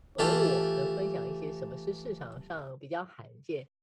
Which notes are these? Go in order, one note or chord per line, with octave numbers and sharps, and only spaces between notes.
E3 A3 F4 G4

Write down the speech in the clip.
而我能分享一些什么是市场上比较罕见